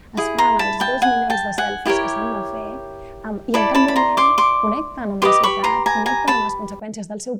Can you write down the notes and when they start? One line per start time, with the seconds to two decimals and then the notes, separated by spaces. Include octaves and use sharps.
0.17 E4 G#4
0.38 A#5 C6
0.59 A5 B5
0.80 G5 A5
1.02 F#5 G#5
1.30 G5 A5
1.58 F#5 G#5
1.86 E4 G4 A#4 C#5
3.54 E4 A4 D5 A5 B5
3.75 A5 B5
3.88 B5
3.96 A#5 C6
4.17 C6 D6
4.38 C6 D6
5.22 G4 B4 D#5 C6 D6
5.43 B5 C#6
5.64 A#5 C6
5.86 G#5 A#5
6.06 G#5 A#5
6.28 A5 B5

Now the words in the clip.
es fan els dos milions de selfies que s'han de fer um, i en cap moment connecten amb la ciutat, connecten amb les conseqüències del seu